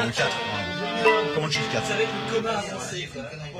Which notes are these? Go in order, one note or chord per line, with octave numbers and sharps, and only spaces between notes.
A#4 D5
D4
A4 B5 B6
C3 A3 C7